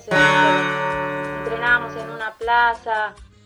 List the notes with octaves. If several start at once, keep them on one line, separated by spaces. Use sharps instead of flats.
D3 F#3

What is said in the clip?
ser mujeres. Entrenábamos en una plaza